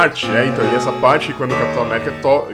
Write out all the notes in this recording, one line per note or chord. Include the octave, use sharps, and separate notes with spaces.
A#2 C4
B2 A3 G#4
D#2 D#4 A4 C#5 D6 B6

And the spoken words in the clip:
parte, né? é, então, e essa parte quando o Capitão América to...